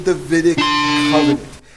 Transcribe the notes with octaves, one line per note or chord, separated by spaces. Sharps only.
D4 C6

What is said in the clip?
Davidic covenant.